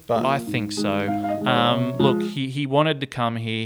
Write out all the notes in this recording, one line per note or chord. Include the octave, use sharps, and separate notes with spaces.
F3 A#3
G#2
D#3 G#3
G#2 F5
F5
D#5
D#3 G#3
C#5
C5
C3 C#5
F3 G#3